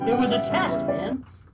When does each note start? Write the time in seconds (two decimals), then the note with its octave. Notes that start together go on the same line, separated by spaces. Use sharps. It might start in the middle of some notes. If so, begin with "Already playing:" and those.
Already playing: C#3 E3 G3 G5
0.12 F#5
0.31 E5
0.50 E2 C#3 G3 C#4 E4 E5
0.69 E5
0.88 D5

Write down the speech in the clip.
With It was a test, what- man.